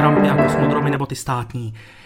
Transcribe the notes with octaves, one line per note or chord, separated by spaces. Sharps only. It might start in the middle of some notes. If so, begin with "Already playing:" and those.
Already playing: D#2 D3 D#5
G3
D#2 E5
D3